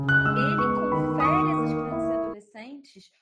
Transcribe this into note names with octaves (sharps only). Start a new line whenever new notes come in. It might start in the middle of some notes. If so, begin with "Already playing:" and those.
Already playing: C#3
F#6
G#3 E6
B3 C#6
D#3 B5
D#6
D#3 C#6
A#3
E4